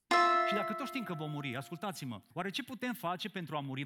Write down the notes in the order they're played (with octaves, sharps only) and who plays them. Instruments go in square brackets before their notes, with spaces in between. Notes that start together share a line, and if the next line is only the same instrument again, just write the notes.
[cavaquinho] F4 E5